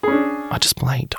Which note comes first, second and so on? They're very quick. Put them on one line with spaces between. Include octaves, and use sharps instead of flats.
G#4 C#4 D4